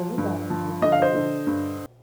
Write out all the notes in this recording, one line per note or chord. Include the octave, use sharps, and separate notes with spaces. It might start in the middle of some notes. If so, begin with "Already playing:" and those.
Already playing: F3
G2
F3
D3 D#5
F5
C5 D#5
D3
G2